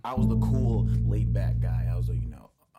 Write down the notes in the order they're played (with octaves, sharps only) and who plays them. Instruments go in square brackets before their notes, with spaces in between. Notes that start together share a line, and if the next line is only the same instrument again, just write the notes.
[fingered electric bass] E1 A#1 A3